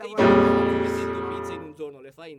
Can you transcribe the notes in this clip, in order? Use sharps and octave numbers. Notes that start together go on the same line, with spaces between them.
F2 A#2 G3 G#3 C#4